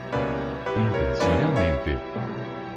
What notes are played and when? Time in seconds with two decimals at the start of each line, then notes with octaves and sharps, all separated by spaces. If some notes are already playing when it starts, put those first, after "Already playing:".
0.12 C#2 B2 A#3 C#4 B4 D5
0.66 G4 B4
0.93 A#4 C#5
1.20 G2 E3 A#3 C#4 B4 D5
1.56 C#5 E5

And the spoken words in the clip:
intencionalmente,